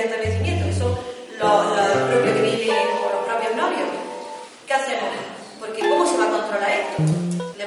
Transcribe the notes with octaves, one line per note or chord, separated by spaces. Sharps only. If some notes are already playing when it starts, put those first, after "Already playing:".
F#2
F3 D4
G4 F5
C3
D5
D#3 G#3 E5
B4 D5 A5 A#5
F4 G#4 A5
C7
A#5
D#3
F3
B4